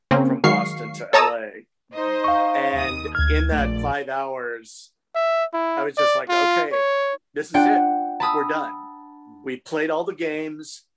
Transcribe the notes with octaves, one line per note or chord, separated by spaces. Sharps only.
C#3 A#3 C4 C#4
D#3 F#3 G#3 F5 C#6 C7
A4 C#5 A5 A#5 D#6 E6
D#4 C5 D#5
F5 C#6
D#2 D#6
D2 F6 G#6
A#1 A3 D5
E5
E4
D5
F4
C#5
D4 F4 F#5 G5
A5 B5 D#6 E6